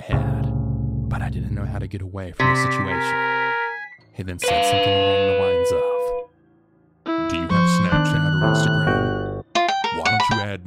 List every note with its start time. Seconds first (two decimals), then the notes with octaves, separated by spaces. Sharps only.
0.12 C2 A2 C#3
2.40 C3 D5 B6
2.91 A#4 G#5
4.44 B4 F5
7.06 E4
7.50 F3 C5 C#6
7.92 D#3 B3 D4 F#6
8.41 A2 C3
8.87 G1 F#4 G5
9.55 F4
9.68 G5
9.84 A#4
10.05 F#5
10.20 B5
10.31 G5